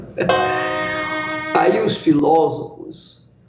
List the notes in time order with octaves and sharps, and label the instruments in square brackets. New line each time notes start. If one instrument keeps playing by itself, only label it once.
[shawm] D#4 [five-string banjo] F#4 C5